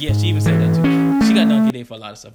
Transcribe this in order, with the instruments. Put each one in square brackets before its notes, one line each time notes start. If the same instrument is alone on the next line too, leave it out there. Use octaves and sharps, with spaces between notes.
[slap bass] G#2
E3
C#4
A3